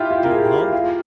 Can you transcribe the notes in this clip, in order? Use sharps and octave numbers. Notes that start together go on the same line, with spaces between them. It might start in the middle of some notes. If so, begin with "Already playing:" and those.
Already playing: E4 F4 G4
F4
A#4
G#4
G4
F4